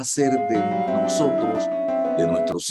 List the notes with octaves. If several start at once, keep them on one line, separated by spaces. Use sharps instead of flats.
F5
G#3
F#3
G3
C4 E5
D4
E4
D#4
F5
D4 E5
C#4
C4
B3
G#3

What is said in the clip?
a ser de nosotros, de nuestros